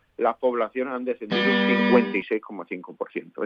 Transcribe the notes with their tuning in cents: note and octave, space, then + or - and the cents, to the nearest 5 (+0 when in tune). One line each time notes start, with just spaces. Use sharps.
G3 +15 B3 -35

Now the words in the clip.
las poblaciones han descendido un 56,5%.